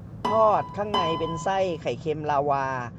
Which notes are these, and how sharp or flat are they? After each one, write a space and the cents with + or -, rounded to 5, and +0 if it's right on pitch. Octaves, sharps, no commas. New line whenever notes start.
B5 +10
B5 +35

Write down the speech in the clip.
ทอดข้างในเป็นไส้ไข่เค็มลาวา